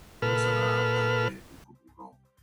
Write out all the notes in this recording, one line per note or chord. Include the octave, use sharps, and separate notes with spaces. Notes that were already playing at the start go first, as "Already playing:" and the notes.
A#2 A4 B4 F6